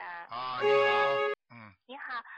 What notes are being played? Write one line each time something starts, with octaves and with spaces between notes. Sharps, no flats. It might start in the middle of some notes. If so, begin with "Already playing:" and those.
G#4 C#5